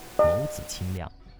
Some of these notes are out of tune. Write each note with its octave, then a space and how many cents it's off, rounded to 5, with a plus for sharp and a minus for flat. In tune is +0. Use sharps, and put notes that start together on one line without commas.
D#5 -45